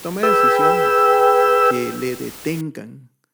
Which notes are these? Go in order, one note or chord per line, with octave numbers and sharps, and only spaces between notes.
G#4 B4 G5 E6